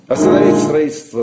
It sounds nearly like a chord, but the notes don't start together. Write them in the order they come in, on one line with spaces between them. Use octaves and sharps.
F#2 D#3 G#3 A#2 D3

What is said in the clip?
Остановить строительство